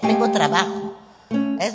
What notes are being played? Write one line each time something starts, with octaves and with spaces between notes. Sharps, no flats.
G#3 A3 G4 G5 G#5
A3 C#4